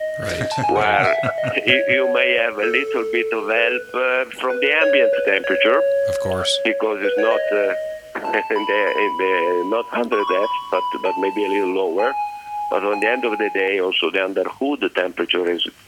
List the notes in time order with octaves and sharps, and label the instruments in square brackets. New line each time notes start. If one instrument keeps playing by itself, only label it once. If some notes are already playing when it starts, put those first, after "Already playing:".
Already playing: [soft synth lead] D#5
A5
G#5
F#5
F#5
E5
D#5
C#5
A4
B4
B4
C#5
B4
C#5
B4
C#5
D#5
A5
B5
B5
C#6
B5
C#6
B5
B5
A5
G#5
G#5